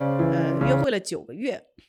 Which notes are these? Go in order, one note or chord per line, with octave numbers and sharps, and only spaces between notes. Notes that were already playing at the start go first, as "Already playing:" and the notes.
Already playing: C#3 C5 D5
E3
C#3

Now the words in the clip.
呃约会了九个月，